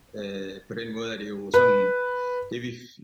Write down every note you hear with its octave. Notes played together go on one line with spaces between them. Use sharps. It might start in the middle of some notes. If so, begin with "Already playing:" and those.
B4